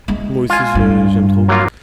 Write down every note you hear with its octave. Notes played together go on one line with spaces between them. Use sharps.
G#3 E4
F4 G#5
G2
F#3 A#3 F4